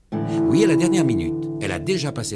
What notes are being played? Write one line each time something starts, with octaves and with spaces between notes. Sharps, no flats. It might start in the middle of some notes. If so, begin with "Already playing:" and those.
A2 D3 E3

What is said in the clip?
Oui, à la dernière minute, elle a déjà passé